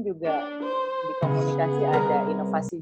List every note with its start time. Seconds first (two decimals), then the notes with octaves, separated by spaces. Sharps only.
0.24 D4
0.63 C5
1.22 C#3 B3 G#4
1.93 C2 A#4 A#5